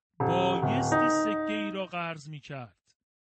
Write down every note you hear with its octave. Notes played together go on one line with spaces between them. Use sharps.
D#1
D1
D#4